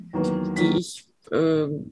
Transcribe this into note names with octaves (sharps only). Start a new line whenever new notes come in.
E2 D#3 F#3 A#3
D#3 F#3 A#3 B6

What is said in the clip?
die, die ich äh,